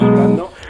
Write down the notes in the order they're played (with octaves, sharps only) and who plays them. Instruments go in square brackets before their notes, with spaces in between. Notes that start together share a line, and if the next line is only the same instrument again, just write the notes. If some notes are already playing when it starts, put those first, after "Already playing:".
[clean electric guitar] B1 B2 G#3